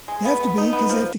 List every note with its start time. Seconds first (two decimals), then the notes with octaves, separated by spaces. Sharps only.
0.08 G#3
0.25 B3
0.40 B3
0.58 D#4
0.73 B3
0.89 F3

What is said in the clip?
They have to be because they have to